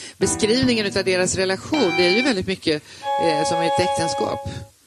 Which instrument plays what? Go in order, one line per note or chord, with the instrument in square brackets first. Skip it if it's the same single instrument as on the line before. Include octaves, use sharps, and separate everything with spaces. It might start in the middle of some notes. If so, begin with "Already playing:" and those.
[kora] E3 G3 B3
[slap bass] A#2 A#3
[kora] B3 E4 F#4 [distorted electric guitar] G5
[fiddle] C#5 G#5